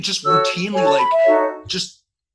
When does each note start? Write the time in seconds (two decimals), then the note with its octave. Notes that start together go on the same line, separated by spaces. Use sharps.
0.24 F#4 A4 C#5 E6
0.74 F#4 A4 C#5 G#5
0.86 A5
0.98 B5
1.11 E5
1.23 D#4 F#4 A4 C#5